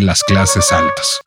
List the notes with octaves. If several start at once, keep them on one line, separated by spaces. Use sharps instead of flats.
D5
C#5
A#4
C#5
D5
C#5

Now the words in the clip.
las clases altas.